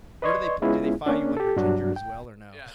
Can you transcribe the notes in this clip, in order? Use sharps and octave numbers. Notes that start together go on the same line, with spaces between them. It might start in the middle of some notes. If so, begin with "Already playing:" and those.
B4 D5 D#5 C6 C#6 G#6
G#3 B3 C#4 E4 F4 G#4
A#3 C#4 D4
G4 A4
G2 F#3 D4 F#4
G5